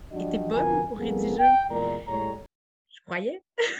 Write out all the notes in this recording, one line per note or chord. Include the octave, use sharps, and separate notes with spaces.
F3 G3 D4 F#4 D#5
F2 B2 D3 F3 A#4 G#5
F2 G#2 A#3 B3 G#4 A4
G5
E2 A#2 G#3 A#4 D5 A#5
A2 G3 G#3 A4 C#5 A#5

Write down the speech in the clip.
été bonne pour rédiger. Je croyais.